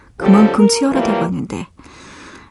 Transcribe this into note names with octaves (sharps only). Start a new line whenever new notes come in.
G#2 C#3 F3 G3 G4 A4
A#4
A2 E3 F3 G3 A#3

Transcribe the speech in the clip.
그만큼 치열하다고 하는데.